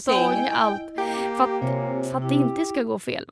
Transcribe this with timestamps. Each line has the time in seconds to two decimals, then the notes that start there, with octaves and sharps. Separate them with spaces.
0.12 E4 D#5 G5 G#5
0.98 A#3 G4
1.61 C3 F4 C#5 G#5
2.22 E4 G4